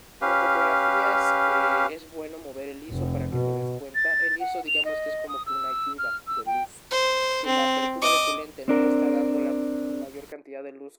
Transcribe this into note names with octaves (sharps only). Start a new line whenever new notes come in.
C#4 G4 B4 F5
F1
B2
A6
F#5
F7
D#5
D#6
E6
F6
E6
G5
C5
C4
D#5 D6
C4 D4 A#4